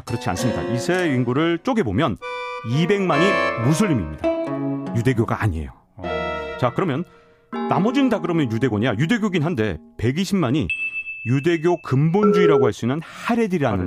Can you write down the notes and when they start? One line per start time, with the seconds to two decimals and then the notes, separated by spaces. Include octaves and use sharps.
0.07 B3 A5
0.37 F#3 A#3 C4 C#4 F4
0.94 D3 F#3
2.22 B4 D6
2.71 A#3
3.12 F2 E3 C#5 D5 C6 E6
3.62 D#4
4.24 E4
4.47 C#3
4.86 F#2
6.04 F3 F4 A#4 D#5 E5
7.53 A#3 G4 G#5
10.70 E7
12.23 G#4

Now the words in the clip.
그렇지 않습니다. 이스라엘 인구를 쪼개 보면 200만이 무슬림입니다. 유대교가 아니에요. 어. 자, 그러면 나머지는 다 그러면 유대교냐? 유대교긴 한데 120만이 유대교 근본주의라고 할 수 있는 하레디라는 하레.